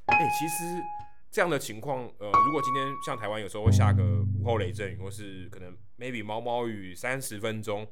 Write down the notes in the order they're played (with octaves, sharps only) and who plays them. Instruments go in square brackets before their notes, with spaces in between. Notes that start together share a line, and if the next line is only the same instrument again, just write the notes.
[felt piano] G#5 D#7
C#6
[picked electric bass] G2 B2